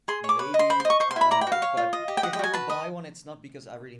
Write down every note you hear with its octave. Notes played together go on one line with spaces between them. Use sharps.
G#4 C6
C#5
D6
B4
D#5
C6
C5 B5
C6
D#5
C#6
C5 C#6
C6
E4 B5
D5 A#5
G5
F#4
F5
C#5
F4
D#5
G4
G5
D#5 F#5
G5
F#4 G#5
B4 A5
D#5